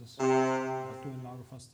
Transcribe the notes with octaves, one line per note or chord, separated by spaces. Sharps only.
C3